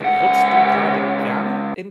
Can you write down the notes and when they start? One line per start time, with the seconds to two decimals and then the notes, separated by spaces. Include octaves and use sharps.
0.01 C#2 F#5